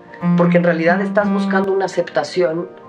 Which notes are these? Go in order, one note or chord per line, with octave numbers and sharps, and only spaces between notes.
F3
G3
G3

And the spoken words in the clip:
porque en realidad estás buscando una aceptación